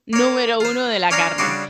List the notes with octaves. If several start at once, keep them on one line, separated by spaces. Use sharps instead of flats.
A#3 C#5
F4 C5
C#4 D4 C#5 F5 A#5
C#3 G3 D4 F#4 C6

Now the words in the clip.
número uno de la carne.